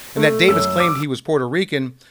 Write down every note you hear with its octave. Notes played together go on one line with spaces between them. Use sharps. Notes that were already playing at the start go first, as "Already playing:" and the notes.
A3
F#2 E6
D6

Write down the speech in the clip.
and that Davis claimed he was Puerto Rican